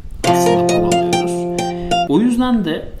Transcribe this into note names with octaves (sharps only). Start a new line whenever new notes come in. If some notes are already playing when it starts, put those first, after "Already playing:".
C3 F3 F5
A#4
D#5
F5
G5
G5
F5